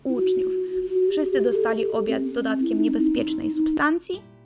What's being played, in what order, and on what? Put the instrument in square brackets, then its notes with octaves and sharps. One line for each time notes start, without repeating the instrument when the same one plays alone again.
[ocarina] E4
F#4
F#4
G4
G4
G4
A4
G4
C4
C4
E4
D#4
C4
D#4